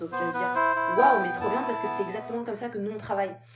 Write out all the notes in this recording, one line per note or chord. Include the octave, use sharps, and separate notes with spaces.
B3 C5
B3 B4
E4 C5
E4
B3 G5
B3
E4 A5
E4
B3
B3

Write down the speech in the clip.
Donc, il va se dire, waouh, mais trop bien parce que c'est exactement comme ça que nous on travaille.